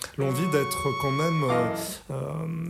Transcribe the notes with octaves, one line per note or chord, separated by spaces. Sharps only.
F#3 C#6
F#2 E3 A4 D#5 F5 D6